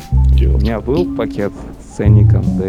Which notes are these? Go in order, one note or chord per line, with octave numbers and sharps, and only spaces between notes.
C2
C#4
E1 A2
F#3 C#4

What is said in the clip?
У меня был пакет с ценником, да